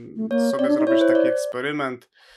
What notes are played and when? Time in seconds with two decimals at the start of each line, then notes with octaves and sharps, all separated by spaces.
0.16 A3
0.30 A#3 C#5
0.59 C4 D5
0.68 D4
0.78 D#4
0.87 E4 C#5
1.01 C5
1.15 D5